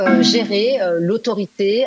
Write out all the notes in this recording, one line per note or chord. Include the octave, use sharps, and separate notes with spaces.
G#3 A#3 B3 E4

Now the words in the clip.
euh, gérer l'autorité,